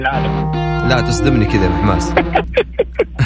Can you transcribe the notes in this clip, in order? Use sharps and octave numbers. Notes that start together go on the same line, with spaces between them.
C#2 D#3 G3
F4
D#3
G#2
E3 F3 D4